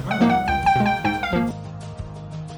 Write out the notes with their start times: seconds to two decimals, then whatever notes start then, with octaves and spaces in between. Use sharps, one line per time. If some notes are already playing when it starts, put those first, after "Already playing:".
0.11 F#5
0.21 F3 A#3 D#4
0.30 F#5
0.48 C#2 G5
0.66 G5
0.76 B2 G#3
0.86 G5
1.04 G#2 G5
1.23 F5
1.33 F3 A#3